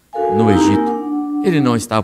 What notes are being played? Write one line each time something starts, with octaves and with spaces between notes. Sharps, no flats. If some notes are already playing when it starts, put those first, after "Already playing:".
D4 F#4 A4 A#4 F5 G#5
C4 D#4 E4 G4 A#5
A#3 A#4 G#5
D4 F#5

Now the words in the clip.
no Egito. Ele não estava